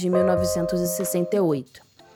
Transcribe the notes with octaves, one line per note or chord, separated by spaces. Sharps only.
C5 D#5